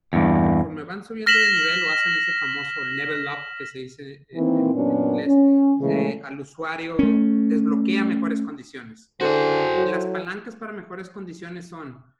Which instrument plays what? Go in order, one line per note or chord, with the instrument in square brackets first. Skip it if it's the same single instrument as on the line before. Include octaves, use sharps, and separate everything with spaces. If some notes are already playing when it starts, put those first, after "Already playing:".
[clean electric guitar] E2 G2
[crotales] F6 A#6 B6 E7 F#7
[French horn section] D#3 E3 A#3 C4
F#2 A#2 B3 C#4 D4
C#4
A#2 C#3 E3 G#3 A3
[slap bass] A3 C#4
[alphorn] D3 [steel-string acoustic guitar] E4 A4 E5 [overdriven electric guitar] F#4 G#4 [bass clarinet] C5
[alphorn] F#3